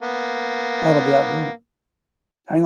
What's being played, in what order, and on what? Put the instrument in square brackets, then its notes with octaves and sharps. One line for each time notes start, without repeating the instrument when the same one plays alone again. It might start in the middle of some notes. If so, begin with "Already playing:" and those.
[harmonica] A#3 B3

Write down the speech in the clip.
I ought to be out doing it. Hang